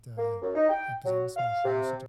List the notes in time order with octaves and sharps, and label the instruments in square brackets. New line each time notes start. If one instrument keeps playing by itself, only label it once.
[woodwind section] A#3
F#2
D#4
G5
F#3
F5
C3